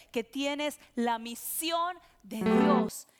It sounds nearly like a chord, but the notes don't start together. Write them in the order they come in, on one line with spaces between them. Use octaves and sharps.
F#3 A3 G4 B3 A4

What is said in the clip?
que tienes la misión de Dios